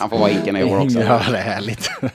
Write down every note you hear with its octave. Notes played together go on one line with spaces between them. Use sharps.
E3 G3 A#3 E4 G#4
D4 G4 G#4 C#5 D#5
G#3 A3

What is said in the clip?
Han får vara Hinken i år också. Ja, det är härligt.